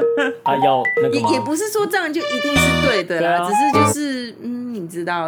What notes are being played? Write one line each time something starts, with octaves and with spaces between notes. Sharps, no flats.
A#4
A#5
G5
B6
A#4
A#5
D5
E2 D#4 F#4 D6
G#5
G#2 C#4 A4 D6